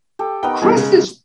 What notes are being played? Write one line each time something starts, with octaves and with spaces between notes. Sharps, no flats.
G4 A4
B3 D#4 A#4 G5
G2 B2 E3 G#4
C#3 G#3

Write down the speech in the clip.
Chris's